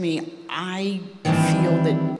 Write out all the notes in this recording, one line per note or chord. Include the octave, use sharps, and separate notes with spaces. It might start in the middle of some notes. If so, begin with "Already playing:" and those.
D#3 E3 G3 C4 D4 E4